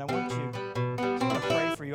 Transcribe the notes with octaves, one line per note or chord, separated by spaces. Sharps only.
G3 B3 C4
B2
G3 B3
B2
G3 B3
B2 C4
E4
D4
G3 B3
E4